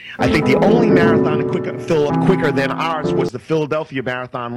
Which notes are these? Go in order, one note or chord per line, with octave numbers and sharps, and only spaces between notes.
A3 C4
A3 C4
G#3 B3
E3 G#3
D3 F3
D3 F3
B2 D3
A2 C3
B2 D3
C3 E3
D3 F3